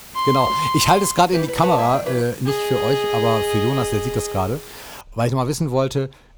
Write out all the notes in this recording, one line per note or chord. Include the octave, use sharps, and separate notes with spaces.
C6
E3 G4 B4
B4
B4 F#5 A5 A#5
G#2 G#4 E5
D#3 D5
E3 F#3 B4
G#4 D#5